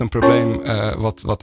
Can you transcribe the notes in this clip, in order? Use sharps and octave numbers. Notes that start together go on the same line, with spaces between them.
C#4 F4 A#4 C#5 A5 C#6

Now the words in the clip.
een probleem wat, wat